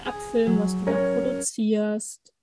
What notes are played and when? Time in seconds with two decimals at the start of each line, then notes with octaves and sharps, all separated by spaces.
0.05 G#4
0.47 F#3
0.87 C#4 A#4 C#5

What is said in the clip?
abfilmen, was du da produzierst.